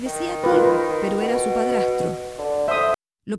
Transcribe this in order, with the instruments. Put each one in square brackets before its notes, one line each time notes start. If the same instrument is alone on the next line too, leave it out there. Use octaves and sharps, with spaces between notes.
[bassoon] D#3
[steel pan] F4 B4
[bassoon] B2
D3
[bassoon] C5 [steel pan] E5 D#6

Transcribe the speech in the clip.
decía tío, pero era su padrastro. Lo